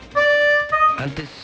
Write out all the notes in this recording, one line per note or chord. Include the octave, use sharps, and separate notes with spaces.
D5
D#5